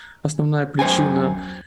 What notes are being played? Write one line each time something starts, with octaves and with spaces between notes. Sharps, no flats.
F#2 C5 G5 G#5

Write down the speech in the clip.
основная причина–